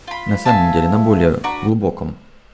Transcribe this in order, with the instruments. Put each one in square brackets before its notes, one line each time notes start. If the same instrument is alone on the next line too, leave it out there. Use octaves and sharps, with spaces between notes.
[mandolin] F4 B5
E5 F5 G#5 A5
D4 F#4 B4 A#5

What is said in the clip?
на самом деле, на более глубоком